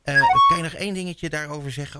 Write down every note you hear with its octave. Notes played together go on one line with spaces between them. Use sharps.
G#6
A#5
F#5
C#6